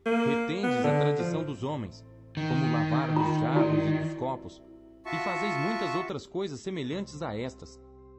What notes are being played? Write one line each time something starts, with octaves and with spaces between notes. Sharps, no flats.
A#3
B3
D3
F3
D#3
F4 G5 A#5
E4 F#4 D5
F4 F#4 E5 A5 C#6